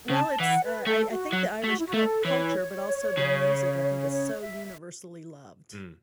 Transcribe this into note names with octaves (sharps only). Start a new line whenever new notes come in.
C#3 A5
E3 F#5
B4
A3 A4
F#4
F#3
A3 F#4
E4
F#4
A3 A4
E3 C#5
C#3
C#5
E5